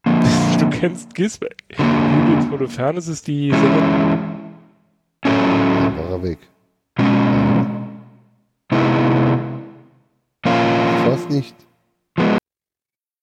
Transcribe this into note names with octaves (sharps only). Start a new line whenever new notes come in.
D3 F3 A#3
D3 F#3 A#3
E3 G#3 C#4 E4
A2 F#3 A3 C#4
B2 G#3 C#4
C3 D#3 G#3 B3 E4
F3 A#3 C#4 F4
F3 G#3 B3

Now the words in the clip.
Du kennst Gisbert. Judith Holofernes ist die Sängerin. Und dann war er weg. Hallo? Ich war's nicht.